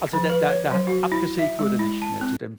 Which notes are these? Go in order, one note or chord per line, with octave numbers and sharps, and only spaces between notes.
F3
B4
C#5
F#3
F#4
E4
E5
G#3
E4
A5
C4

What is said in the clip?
also der, der, der abgesägt wurde nicht mehr zu dem mhm.